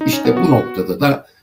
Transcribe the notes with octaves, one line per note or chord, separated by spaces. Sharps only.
D#4
C#4
B3
F#4